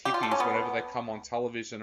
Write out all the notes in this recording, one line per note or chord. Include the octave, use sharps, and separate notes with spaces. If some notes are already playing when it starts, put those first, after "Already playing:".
G4
F4
A4
C#4
B3